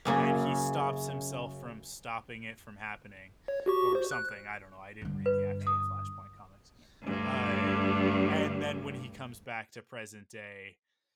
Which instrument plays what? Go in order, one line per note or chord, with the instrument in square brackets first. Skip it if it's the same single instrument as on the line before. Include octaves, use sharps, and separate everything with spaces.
[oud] F#2 C#3 A#3
[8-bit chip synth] C#5
F#4 G4 C#6
C5
F#6
[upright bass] G2 D3
[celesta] B4
D#6
[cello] D2 G2